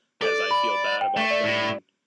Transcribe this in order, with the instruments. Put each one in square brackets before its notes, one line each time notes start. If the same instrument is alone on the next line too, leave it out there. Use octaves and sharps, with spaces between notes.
[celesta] A4 [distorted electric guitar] D5
[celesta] B5
G5
[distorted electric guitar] A3
[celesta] D5
[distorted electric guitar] A2